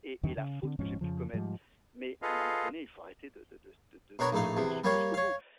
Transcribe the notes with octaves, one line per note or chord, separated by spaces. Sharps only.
E2 G2 D3 D#3
C#3
D3 C4
D#1 G#2 F3 C#4
F2 C#3 F3
G#2 F3 G3
F4 G#4 A4 B4 D#5 F5
B2 D4 A#4 C#5 B5
A#1 A2 D#4 F5
E2 C3
G3 A#3 C#5 F5
C#5 F5